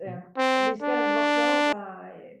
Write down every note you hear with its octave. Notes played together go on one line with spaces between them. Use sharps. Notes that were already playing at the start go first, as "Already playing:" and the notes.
C4
D4